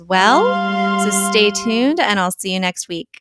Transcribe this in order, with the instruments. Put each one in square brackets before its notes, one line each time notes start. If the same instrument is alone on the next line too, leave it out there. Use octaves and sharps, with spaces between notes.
[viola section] G3 F5 C6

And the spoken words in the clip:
well. So stay tuned and I'll see you next week.